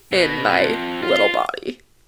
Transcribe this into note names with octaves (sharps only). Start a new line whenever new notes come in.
B2
F2
F4